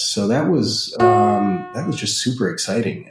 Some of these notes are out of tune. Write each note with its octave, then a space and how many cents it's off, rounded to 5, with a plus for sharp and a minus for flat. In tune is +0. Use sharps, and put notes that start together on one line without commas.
F#4 -40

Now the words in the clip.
So that was, um, that was just super exciting.